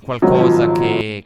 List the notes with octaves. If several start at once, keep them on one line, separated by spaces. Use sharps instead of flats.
G#1 G#2 D#3 F#3
F3